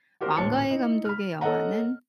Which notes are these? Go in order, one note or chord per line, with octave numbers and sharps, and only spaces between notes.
F#4 G4 A#4 C5
A1 D2 A#2 A5 C#7
D#4 E4
B5 F6
A4 C#5 D#5 F#5 A#5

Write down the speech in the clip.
왕가위 감독의 영화는